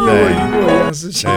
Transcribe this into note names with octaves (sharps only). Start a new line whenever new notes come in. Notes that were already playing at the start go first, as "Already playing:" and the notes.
B2 F#5
G#3 G#5
B2 F#5
G#3 F#5
B4
B2 C#5